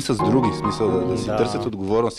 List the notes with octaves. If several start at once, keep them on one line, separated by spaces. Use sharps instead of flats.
D#3 F#3 A#3 G#5 C6
A#5 C#6
C6 D#6
C3 F#3 A#3
A#2